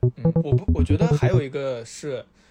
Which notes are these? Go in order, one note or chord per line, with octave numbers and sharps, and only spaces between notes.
B2
E3
E3
B2
E2
E2
G2
E3
D3
B2
B2